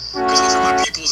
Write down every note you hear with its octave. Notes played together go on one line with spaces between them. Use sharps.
A3 C#4 F#4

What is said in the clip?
because those are my peoples,